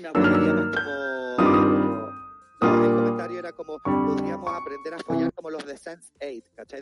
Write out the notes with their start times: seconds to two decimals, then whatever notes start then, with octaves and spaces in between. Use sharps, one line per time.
0.15 G2 D#3 F#3 A#3 D4 E6
0.24 F6
0.35 E6
0.77 G6
1.38 G2 D#3 G3 C4 F4 D#6
1.46 D6
1.54 D#6
2.62 A#2 G3 A#3 D4 F4 D#6
3.85 F2 D3 G3 C#6
4.47 C#6
5.10 C3 E3